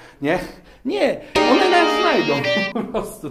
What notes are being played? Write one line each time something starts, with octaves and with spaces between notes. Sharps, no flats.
D#4 G4 G#4 A#4 D5 F5
G#4
G4 D5